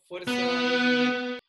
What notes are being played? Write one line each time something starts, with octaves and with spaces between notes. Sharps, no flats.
B3